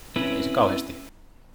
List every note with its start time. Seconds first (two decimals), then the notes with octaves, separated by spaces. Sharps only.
0.16 C4 C#4 E4 B4